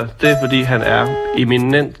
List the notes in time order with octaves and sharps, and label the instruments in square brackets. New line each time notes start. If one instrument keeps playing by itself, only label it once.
[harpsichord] E5
[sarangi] G#4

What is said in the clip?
dig. Det er, fordi han er eminent